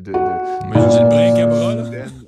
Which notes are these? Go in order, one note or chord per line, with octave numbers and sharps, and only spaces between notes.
F#4
A#2